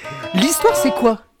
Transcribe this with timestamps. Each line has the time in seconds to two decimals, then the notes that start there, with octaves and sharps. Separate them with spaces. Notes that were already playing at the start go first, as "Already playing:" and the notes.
0.04 D#4
0.23 E4
0.42 D#4
0.60 D4
0.68 F4
0.77 F#4